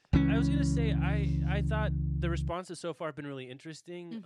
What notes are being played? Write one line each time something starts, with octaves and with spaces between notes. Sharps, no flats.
C#2 E3 C#4